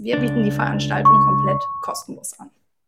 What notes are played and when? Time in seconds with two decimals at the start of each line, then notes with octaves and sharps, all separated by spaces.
0.13 C#2 D4
1.05 C#6